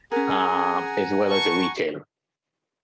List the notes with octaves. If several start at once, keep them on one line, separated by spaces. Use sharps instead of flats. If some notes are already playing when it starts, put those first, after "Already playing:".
C#4 G#4 A#4 F#5 G#5 A#5
A5 C#6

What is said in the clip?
as well as a retailer.